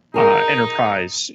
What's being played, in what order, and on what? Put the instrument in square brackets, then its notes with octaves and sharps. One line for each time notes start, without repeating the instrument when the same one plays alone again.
[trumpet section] D#4 [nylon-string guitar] G#4 A#4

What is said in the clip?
uh, enterprise